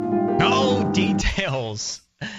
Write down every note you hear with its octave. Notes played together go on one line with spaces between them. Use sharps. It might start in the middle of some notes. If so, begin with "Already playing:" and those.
Already playing: A#1 G#2 F4
G3 F4
A#3 G4
G#1
G2
G#1
G3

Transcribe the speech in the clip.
No details.